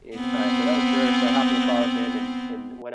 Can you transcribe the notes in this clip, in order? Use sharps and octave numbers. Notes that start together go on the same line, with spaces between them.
B3 C4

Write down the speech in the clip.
I said, "Oh, sure." So I hopped in the car with him and and went